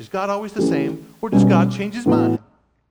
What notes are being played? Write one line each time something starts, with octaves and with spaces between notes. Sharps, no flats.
E3 A3 C#4 G4
B2 G3 C#4
A2 E3 B3 F#4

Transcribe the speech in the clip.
Is God always the same, or does God change his mind?